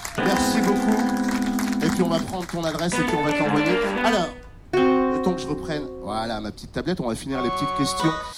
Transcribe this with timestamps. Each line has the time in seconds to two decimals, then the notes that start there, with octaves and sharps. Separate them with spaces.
0.18 G#3 B3 C4 E4
2.93 B3
3.09 A4
3.29 D4
3.45 G#2
3.57 D4
3.69 A#3
3.83 G2
3.96 B3
4.73 C4 F#4
7.34 F#3 C#6
8.00 B4 D#5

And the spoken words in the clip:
Merci beaucoup. Et puis, on va prendre ton adresse et puis on va te l'envoyer. Alors, le temps que je reprenne, voilà, ma petite tablette, on va finir les petites questions.